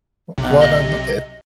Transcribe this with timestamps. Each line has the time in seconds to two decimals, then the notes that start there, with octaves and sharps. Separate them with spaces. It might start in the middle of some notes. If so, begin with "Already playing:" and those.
0.38 B1 C3
0.61 D#5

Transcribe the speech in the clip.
Var det et